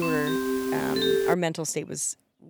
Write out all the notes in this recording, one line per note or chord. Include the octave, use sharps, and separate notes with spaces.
C4
G4
A4
G4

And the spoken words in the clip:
were, um, our mental state was